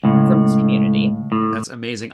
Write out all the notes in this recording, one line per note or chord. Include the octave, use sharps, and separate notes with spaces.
C#2 A2
A2